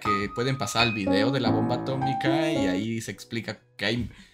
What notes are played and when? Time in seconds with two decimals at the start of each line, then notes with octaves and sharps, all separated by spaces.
0.05 D#6
0.80 D#7
1.07 C#4
1.46 A1
2.01 G5
2.26 E4
2.55 C#4